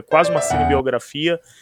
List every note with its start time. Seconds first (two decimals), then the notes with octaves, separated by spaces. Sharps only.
0.11 C5
0.24 D5
0.37 E5
0.50 E2 F#5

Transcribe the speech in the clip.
quase uma cinebiografia,